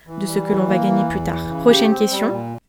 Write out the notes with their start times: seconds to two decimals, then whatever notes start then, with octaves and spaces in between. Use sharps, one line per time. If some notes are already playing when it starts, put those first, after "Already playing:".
0.07 E3
0.27 G3
0.47 E3
0.67 A#3
0.87 E3
1.08 E2
1.29 E3
1.48 C#3
1.69 G4
1.89 C4
2.11 G3
2.30 A#2